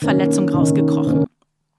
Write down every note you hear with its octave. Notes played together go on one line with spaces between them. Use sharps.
D#3 A#3 C#4
D#3 A#3 C#4
D#3 A#3 C#4